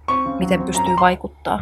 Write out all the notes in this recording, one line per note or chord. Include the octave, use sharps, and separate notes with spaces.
C4 C#6
C#3
F#3
C4
F#2 A#5
A#5
C6